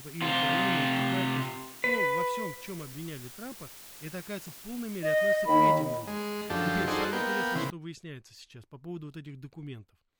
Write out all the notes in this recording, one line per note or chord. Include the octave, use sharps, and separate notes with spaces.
C3 F4
B4
D#5
D#2 D#3 B5
G#3
F#2 F3 D4 G4 A4
D#4 F#4 G#4 A4 C5 D5
A#3 B3 G5
C#3 E3 C4